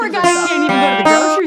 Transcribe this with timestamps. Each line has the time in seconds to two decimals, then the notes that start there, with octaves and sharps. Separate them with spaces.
0.24 F4
0.69 G3
1.05 D#4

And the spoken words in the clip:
poor guy can't even go to the grocery